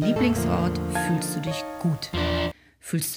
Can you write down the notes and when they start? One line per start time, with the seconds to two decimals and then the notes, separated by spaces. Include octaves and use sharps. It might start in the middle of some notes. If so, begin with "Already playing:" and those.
0.02 D#3 G3 D#5 F6
0.16 E2 A2 A3 A4
0.36 D3 F3 A#3
0.95 D#4 F5 A5 G#6
1.47 C#5 D#5
2.14 E2 E3 F3 D4 D6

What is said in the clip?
Lieblingsort fühlst du dich gut, fühlst